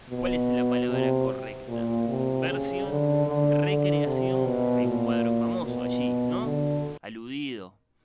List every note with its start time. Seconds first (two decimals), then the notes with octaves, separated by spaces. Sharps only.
0.10 B2
0.89 C3
1.69 A#2
2.09 C3
2.47 C#3
2.88 D3
3.27 D3
3.67 D3
4.06 C3
4.45 B2
4.85 A#2
5.65 B2
6.44 D3